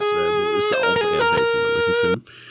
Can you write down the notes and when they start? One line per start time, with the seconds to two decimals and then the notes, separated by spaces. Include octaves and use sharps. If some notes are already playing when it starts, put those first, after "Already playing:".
Already playing: G#4
0.72 C5
0.83 A#4
0.96 A#4
1.01 G#4
1.19 A#4
1.37 A#4